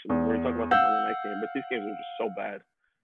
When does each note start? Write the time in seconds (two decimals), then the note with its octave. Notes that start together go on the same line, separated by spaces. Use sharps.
0.09 E2
0.71 F5 F#5 E6 G6